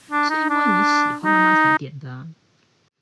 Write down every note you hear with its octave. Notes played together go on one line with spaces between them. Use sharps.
D4
D#4
D4
D#4